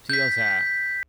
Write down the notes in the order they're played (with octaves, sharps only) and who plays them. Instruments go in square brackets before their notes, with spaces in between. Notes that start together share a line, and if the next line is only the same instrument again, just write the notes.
[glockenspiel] G6 B6